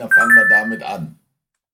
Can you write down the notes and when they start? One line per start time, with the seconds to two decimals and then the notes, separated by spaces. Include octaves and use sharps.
0.11 G6
0.21 E6
0.30 A6